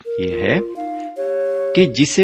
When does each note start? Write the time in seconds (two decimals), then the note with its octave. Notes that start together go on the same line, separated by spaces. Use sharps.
0.05 A#4
0.31 F4
0.76 D#4 F5
1.17 G4 C#5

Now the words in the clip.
یہ ہے کہ جسے